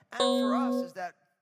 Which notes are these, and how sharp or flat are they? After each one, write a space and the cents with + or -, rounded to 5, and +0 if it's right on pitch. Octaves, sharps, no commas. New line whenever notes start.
B3 +5 C#5 -40